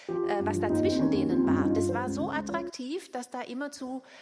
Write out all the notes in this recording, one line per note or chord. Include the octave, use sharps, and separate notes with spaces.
F3 G4
F3
G2
F3
D#2 D#4
D#2
C4
D#3 C#4
D#2
F3 C4
G2
C#4
G2 D#4
F4
G2
F3 C5
C#2
C#3
C#2
F3 C#5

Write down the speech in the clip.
äh, was da zwischen denen war, das war so attraktiv, dass da immerzu